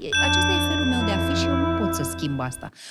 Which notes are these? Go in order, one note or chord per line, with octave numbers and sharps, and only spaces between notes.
F2 D4 G6 E7
E4